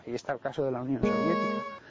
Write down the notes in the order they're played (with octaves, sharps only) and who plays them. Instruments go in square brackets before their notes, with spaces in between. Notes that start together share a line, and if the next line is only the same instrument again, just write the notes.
[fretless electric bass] G#3 A#3 [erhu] C#5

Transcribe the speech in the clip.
Ahí está el caso de la Unión Soviética,